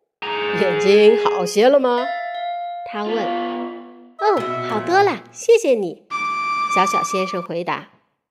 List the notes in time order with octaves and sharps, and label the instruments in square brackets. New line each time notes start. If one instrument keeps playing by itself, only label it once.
[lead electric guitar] G#4 A#5
[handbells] E5 F5 A6
F5
[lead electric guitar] B3 F4
[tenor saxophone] E5
[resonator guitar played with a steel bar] B2 F#4
A#2 F3
[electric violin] D6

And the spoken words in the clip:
眼睛好些了吗？他问。哦，好多了，谢谢你。小小先生回答。